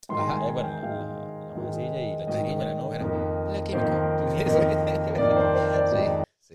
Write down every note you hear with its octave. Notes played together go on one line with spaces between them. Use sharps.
G#2 D#3 G#3 C6
A#5
G#5
G#5
G5
G#2 D#3 G#3 F5
G#2 D#3 G#3
G#2 D#3 G#3 D#5
F2 D#3 A#3 D#4
F2 D#3 A#3 D#4 C5
F2 D#3 A#3 D#4
F2 D#3 A#3 D#4 D5
C5
C5
D5
F2 D#3 G#3 D#4